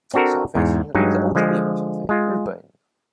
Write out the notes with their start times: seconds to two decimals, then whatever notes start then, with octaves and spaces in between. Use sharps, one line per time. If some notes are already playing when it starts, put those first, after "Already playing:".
0.14 C4 D4 F#4 A4 A#4
0.55 E2 G#2
0.95 G2 F#3 G#3 D#4
1.35 D3 F3 G#3
2.09 G#3 F4